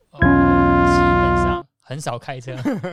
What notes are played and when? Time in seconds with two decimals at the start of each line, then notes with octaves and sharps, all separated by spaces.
0.22 B1 E2 B2 C#4 F4 G#6